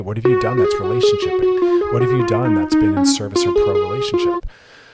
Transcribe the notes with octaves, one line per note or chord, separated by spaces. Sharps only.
F#4
F#4
G#4
F#4
G#4
F#4
F#4
F4
G#4
F#4
F4
D#4
D#4
C#4
F4
G#4
G#4
F4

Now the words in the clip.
what have you done that's relationshiping? What have you done that's been in service or pro relationship?